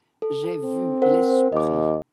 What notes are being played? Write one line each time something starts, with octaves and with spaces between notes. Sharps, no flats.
A4
C4
A#4 C5 F#5
D#2 D#5 D6